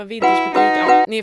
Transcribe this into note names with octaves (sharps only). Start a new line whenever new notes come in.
E4 F#4 B4 F#5
D#4 F#4 B4 F#5
F#4 B4 F#5